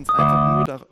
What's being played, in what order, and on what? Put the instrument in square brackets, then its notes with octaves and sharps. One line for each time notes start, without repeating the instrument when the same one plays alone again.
[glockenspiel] D#6
[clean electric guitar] D2 [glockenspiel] D6